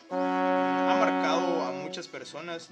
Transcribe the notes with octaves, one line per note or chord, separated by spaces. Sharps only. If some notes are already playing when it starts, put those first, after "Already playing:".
F#3 C#4